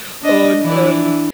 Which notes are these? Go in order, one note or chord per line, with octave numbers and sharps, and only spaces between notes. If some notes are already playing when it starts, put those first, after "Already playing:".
D4 D#5
E3 D4 E4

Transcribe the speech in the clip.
Und ähm,